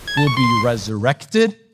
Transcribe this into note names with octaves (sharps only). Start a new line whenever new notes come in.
G#6
A5
C#6
C6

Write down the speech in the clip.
will be resurrected